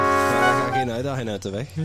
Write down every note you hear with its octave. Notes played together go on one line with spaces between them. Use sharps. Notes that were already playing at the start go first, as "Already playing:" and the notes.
Already playing: G#3 C#4 F#4
F#5
G5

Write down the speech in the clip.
Maar wij gaan geen uitdaging uit de weg.